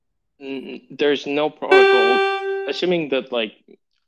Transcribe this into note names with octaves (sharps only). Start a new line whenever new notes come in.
G4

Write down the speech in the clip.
there's no protocol. Assuming that like